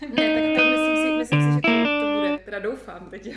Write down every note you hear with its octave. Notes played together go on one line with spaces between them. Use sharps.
D#4
D#4
D3
A#3 E4
D4